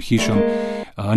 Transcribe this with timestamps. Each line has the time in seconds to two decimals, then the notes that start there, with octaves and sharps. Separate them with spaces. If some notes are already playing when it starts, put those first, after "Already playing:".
0.18 G3 A3
0.32 G#3 A#3